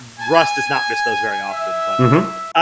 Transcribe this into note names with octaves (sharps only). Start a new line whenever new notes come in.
G#5
E5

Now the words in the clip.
Russ does not miss those very often. But mm-hmm.